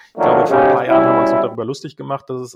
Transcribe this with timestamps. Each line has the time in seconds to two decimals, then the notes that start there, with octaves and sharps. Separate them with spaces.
0.18 D#3 F3 F#3 A3 A#3 D4
0.48 B1 G#2 C#3 G#3 C#4 G4
0.89 B2 G3 C#4 E4